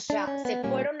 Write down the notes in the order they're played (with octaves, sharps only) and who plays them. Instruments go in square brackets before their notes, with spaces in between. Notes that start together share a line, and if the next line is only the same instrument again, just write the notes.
[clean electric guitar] D4
C#4
B3
A#2 G3 A#3 C#4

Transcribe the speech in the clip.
sea, se fueron